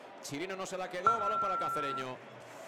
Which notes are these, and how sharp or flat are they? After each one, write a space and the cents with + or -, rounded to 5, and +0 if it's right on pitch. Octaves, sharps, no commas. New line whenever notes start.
E6 +45